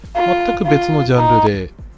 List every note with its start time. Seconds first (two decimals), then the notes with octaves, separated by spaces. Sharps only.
0.16 F4
0.65 F4
1.17 D#4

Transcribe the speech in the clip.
全く別のジャンルで